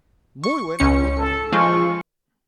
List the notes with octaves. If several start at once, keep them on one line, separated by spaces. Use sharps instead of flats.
C#6
C#2 C#4 C#7
A4
F3 G#3 F4 C#6